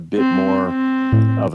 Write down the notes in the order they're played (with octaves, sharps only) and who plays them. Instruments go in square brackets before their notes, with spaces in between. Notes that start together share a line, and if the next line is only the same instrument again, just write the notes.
[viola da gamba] C4
C4
[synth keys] A2